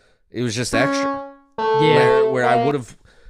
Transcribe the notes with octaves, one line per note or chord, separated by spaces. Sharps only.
C#4
A3
A#3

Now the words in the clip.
it was just extra. yeah. Where where I would have.